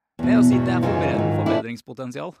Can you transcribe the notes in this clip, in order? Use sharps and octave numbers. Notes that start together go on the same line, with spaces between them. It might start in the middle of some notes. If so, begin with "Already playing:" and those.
E2 B2
E2 B2
F#2 C#3 E3 D#4 F4
G#2 D#3
D3 D4 E4